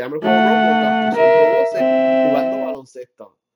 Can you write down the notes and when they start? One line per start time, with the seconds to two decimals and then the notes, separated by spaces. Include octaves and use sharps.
0.23 A3 F#5
1.15 A#4 E5
1.74 C4 E5